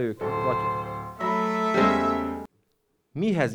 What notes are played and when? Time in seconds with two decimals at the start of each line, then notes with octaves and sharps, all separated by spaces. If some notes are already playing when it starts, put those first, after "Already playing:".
0.21 D1 A4 C5
1.21 F#3 A3 E5 B5 A#6
1.74 E2 C#3 G3 G#3 C5